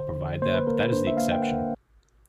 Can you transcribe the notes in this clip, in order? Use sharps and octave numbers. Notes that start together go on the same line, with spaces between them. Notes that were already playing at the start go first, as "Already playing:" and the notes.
Already playing: D3 C5
D3
A#3 C5
B4
A#3 A#4
B4
D4 C5
E5
A#3 F5
G5
A#3 F#5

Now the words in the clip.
provide that. But that is the exception.